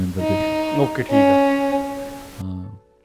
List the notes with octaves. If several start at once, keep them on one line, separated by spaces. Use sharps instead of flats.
D#4
C#4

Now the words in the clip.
ਨੰਬਰ ਤੇ। ਓਕੇ ਠੀਕ ਆ। ਹਾਂ।